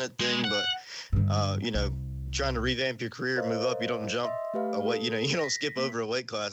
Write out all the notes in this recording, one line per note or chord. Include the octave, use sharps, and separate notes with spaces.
G#3
F#5
G2 D3
C2
A#4 C5 C#5 D#5 F5
D#5 E5 C6
A3 G4 B4 F5
A4
A#6 B6
A#3 B6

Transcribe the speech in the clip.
thing, but uh, you know, trying to revamp your career, move up, you don't jump a weight. You know, you don't skip over a weight class.